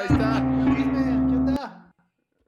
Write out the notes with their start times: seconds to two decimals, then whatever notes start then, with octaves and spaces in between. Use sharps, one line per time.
0.10 D2 C3 D4
0.67 C#4